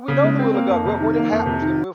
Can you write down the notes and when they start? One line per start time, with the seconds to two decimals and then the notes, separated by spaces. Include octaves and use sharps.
0.08 C#3
0.24 G#3
0.39 C4
0.54 A#3
0.70 F2
0.85 C3
1.00 D#3
1.16 A#3
1.31 F2
1.46 C3
1.62 D#3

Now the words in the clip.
we know the will of God? Well, when it happens, then we'll